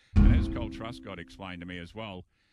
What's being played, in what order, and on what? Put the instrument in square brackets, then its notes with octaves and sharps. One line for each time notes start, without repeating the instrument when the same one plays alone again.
[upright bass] C4 E4